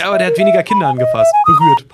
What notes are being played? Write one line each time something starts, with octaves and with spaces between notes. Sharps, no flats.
E5
A#4
E5
B5
G#5
D#5
E5
G#5
D#6
A#5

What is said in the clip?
Ja, aber der hat weniger Kinder angefasst. Berührt.